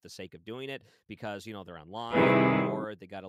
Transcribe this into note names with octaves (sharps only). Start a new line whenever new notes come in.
C3 D#3 G3 E4 G#4 B4